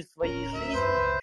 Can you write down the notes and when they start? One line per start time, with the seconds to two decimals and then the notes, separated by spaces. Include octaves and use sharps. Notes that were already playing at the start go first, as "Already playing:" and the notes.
0.23 D1 C#4 A#4
0.55 D2 E5
0.75 F#2 B4 C5
0.97 C#2